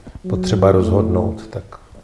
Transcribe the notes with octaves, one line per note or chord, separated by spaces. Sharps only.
F#3
A2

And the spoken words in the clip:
potřeba rozhodnout. Tak